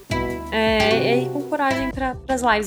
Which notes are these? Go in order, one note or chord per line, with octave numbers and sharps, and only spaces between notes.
B2 E4
G4
C3 F#4
E4